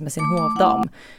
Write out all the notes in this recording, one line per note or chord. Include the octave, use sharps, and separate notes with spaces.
A3 D6
D6
E4 F#5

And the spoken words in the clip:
med sin hovdam.